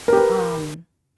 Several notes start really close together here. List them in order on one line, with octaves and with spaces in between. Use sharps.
A#4 G4 B4